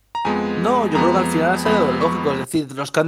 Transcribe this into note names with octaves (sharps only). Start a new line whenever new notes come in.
A#5
F2 F3 G#3 B3 G#5
F2 F3 G#3 B3 A#5
F2 F3 G#3 B3 B5
C#6